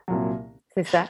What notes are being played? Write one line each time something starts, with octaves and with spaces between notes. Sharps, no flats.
C2 A#2 F#3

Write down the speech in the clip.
C'est ça.